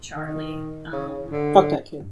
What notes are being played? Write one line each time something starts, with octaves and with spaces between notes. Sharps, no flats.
D#3
C#3
D3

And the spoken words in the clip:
Charlie. Um, Fuck that kid.